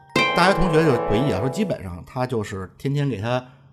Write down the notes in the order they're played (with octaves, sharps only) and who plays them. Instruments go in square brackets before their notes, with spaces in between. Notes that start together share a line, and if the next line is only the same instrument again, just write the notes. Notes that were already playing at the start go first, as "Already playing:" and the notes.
[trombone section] E2 A2 E3 [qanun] C5 G5